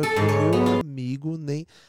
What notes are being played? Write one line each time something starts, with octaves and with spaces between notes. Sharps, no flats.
A4
G#2
C#5
B3
F4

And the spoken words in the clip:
aqui, meu amigo, nem.